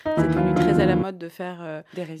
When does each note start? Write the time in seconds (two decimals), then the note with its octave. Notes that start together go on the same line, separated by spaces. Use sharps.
0.06 D#4
0.17 D#2 E3 E4
0.36 F3 F#3 F4
0.55 D3 F3 F4
0.75 D#2